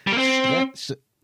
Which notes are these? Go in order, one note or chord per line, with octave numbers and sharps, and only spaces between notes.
G3
A#3
C4